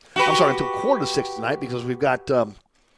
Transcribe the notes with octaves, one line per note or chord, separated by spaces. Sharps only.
F#4 G4 B4